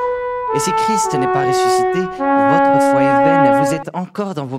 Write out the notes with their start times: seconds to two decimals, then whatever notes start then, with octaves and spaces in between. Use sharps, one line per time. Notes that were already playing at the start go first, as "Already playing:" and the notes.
Already playing: B4
0.49 A4
1.06 F#4
2.20 C#4